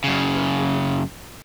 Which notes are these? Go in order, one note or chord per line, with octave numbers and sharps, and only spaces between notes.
F#2 C#3